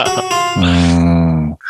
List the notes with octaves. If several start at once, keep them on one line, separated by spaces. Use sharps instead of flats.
F#4
F4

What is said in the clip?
うん。